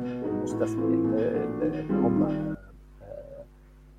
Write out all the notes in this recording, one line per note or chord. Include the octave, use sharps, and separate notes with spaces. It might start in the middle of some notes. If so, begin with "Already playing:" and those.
Already playing: B2
G#3 B3 D#4 F#4
A2
E3 A3 C4 F4
A#2
F3 A3 D4 F#4
D#3
G3 C4 F4 G#4
D#3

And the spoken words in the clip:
المستثمر اللي هم